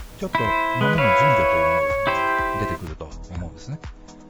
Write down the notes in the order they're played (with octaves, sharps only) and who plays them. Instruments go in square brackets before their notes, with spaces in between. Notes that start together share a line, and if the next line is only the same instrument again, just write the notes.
[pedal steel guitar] E4 C5
[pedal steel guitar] G#3 [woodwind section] B4
[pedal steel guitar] E4 B4 F5 [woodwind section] C#5
[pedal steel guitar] E4 G4 C5